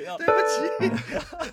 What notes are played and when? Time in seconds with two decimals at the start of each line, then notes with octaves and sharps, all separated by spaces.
0.28 A4 B4 D5
0.80 A2 A#3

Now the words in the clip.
对不起，